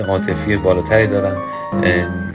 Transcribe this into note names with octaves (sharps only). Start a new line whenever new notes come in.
F#6
G#3
D#2
A#5
D5
C4
D5
C#6
A#5
G1
F#3
G6